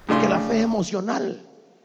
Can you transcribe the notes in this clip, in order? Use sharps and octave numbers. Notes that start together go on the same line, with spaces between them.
A2 C#3 D4 C6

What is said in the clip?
Porque la fe es emocional.